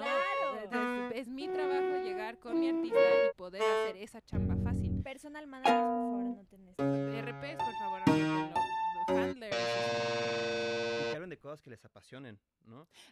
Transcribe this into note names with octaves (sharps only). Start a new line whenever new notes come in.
C#5
B3
F#4
E4
A#4 C#5
A3
D#1 F#2
B3 A#4 F5 G#5
C#3
A5
D#3
A5
F#2
A#4 D5